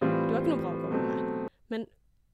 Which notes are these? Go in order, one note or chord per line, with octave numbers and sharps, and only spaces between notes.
A2 E3 G3 C4 F4
B2 F#3 A3 C4